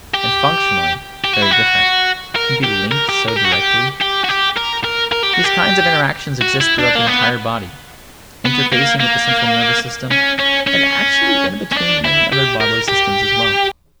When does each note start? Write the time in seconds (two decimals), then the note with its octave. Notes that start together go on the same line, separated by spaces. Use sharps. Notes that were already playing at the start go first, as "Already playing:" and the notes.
0.14 G4
1.24 G4
1.33 F#4
1.42 E4
1.51 F#4
2.36 A#4
2.64 G4
2.92 A#4
3.09 G4
3.29 A#4
3.36 G4
3.45 F#4
3.52 G4
4.02 G4
4.24 F#4
4.29 G4
4.57 A#4
4.84 A#4
5.12 A#4
5.23 G4
5.34 F#4
5.44 G4
6.41 F#4
6.61 E4
6.79 D4
6.95 A#3
7.07 B3
8.45 B3
8.72 A#3
9.00 A#3
10.11 C#4
10.39 C#4
10.67 C#4
11.72 C#4
11.77 D4
12.05 E4
12.32 G4
12.61 A#4
12.88 G4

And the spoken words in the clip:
and functionally very different, can be linked so directly? These kinds of interactions exist throughout the entire body, interfacing with the central nervous system and actually in between many other bodily systems as well.